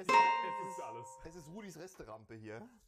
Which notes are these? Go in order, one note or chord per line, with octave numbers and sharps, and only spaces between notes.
C5 A#5